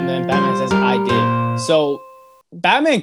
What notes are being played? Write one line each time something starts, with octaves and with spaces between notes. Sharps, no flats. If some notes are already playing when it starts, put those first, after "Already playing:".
Already playing: F3 F4
G3 C5
G3 A#4
A#2 C5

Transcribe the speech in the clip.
And then Batman says, "I did." So Batman